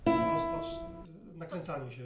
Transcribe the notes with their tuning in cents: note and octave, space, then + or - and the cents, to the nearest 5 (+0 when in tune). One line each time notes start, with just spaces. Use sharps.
E4 +15